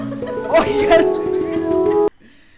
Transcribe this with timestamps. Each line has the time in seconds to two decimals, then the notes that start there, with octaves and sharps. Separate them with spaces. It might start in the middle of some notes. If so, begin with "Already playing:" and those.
Already playing: B2 A3 C#4
0.22 B4
0.37 A4
0.52 A4
0.67 G#4
0.82 E4
0.97 F#4
1.26 F#4
1.41 E4
1.56 E4
1.71 F#4
1.86 G#4